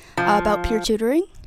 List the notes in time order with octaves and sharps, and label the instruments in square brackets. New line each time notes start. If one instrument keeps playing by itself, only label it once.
[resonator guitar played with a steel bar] F3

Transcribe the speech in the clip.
uh, about peer tutoring.